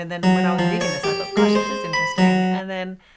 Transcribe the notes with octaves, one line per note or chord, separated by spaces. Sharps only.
F#3
F3
C#5
G4
G#3
C5
B5
F#3